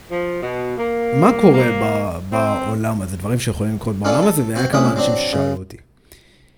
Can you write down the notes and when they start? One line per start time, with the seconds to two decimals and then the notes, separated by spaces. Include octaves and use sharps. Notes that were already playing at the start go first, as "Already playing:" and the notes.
0.11 F3
0.43 B2
0.78 A#3
1.54 A#3
2.32 C4
4.05 C#4 D4 F4 A4 C#5
4.23 A4
4.56 C4 F#4 C5
4.73 C2 A2 C#4 E4 E5 D#6
4.96 F#3 C4 D4
5.33 C#3